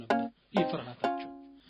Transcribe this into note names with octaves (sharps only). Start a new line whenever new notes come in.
A#3 C#4
C4 D#4
C#4 F4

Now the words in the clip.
ነበር የፍርሃታቸው።